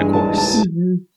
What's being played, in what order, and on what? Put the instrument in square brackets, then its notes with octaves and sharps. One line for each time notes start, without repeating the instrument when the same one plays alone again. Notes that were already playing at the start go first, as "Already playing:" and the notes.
Already playing: [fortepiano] G2 E3 G#3 G#5
A5
A5